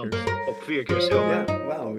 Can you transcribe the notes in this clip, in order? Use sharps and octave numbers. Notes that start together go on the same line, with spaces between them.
A#3
A#4
F3
G#3
D#4